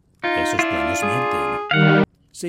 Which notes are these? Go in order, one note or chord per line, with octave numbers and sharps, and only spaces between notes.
D#4 F4
D4 E4 F4
G#4
D#3 G3 F5 F#5